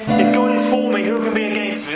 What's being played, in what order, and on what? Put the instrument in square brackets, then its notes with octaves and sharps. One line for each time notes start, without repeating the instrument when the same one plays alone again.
[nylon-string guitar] A3 B3 D4 D5 F5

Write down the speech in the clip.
if God is for me, who can be against me?